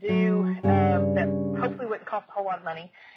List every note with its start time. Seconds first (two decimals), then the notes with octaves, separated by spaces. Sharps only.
0.09 F#3
0.63 G2 C#3 G3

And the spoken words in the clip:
do um, that hopefully wouldn't cost a whole lot of money,